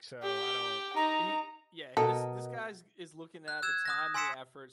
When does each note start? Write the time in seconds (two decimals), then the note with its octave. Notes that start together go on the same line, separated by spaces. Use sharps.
0.23 G4 G5
0.96 D#4 A#5
1.97 B2 A4 A#4 D#5
3.48 F#6
3.62 E6 F#6 G#6 E7
3.85 D#6 F#6 A#6
4.14 G#5 C6 E6 B6 C#7 E7